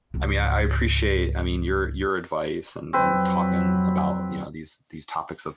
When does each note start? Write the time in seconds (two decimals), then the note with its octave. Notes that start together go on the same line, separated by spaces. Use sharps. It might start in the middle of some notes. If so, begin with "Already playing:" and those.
0.14 C#2 G#2
2.93 F2 F#3 C4 B4